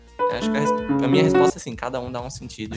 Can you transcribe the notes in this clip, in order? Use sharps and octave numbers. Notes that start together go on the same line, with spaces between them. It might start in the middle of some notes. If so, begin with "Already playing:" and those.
B4
A3
B4
C#3
F#3
F#4